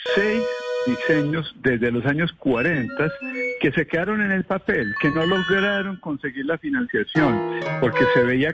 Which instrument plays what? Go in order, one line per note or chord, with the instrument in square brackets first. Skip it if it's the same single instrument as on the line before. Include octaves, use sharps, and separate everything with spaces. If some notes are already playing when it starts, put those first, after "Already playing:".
[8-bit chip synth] B4 D#5
[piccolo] E7
[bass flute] C4 [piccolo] A#6
[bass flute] C#5 [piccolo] F6
[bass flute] C4 [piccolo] E7
[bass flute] B4 [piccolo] C#7
[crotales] A6
C#6
F#7
F#6
F6
[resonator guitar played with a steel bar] E3 A#3 F4
D#3 C#5
[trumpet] B4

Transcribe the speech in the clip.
seis diseños desde los años 40 que se quedaron en el papel, que no lograron conseguir la financiación, porque se veía